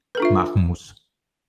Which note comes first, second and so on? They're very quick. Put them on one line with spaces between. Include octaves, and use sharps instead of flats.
B4 A4 D4 F4 E5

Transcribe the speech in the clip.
machen muss.